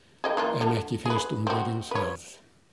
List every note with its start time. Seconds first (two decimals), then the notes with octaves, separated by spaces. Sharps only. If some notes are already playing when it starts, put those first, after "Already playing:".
0.24 G#4 D#5 G5
0.37 E3 A#3 F4
0.61 D3
1.06 G#4 B4
1.47 C4 F#4
1.91 B4 C#5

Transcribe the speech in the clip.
en ekki finnst ungverjum það.